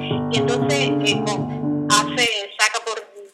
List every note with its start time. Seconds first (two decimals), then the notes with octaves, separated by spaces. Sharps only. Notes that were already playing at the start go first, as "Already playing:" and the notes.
Already playing: G1
0.11 G1
0.36 C#3
0.61 C#3
0.86 D3
1.11 D2
1.38 G1
1.63 D3
1.88 E2